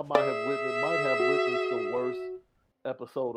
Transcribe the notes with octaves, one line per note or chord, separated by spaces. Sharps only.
G#4 D5 E5
F#4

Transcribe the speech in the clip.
might have witnessed might have witnessed the worst episode